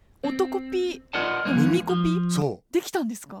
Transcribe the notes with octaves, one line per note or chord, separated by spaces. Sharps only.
C4
F4 A#4 D5 D#5 F#5 A5
F2 E3 G#3 A#3
F3